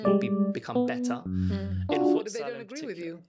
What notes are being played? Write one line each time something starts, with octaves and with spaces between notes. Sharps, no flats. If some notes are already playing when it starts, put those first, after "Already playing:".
G3 G#3 D5
B3
F#2
D4 F4 F#4